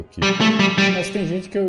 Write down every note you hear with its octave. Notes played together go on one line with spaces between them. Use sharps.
G3
A3
G3
G3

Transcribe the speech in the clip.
aqui. Mas tem gente que eu,